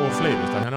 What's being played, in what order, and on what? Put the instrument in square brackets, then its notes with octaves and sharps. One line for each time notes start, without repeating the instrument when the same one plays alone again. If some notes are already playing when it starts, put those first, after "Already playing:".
Already playing: [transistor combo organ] G3 D4
B2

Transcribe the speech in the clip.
og fleiri, veist, að hann